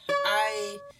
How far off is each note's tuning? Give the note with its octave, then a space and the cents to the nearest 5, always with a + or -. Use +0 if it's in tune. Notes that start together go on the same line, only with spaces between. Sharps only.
C#5 +40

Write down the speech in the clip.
I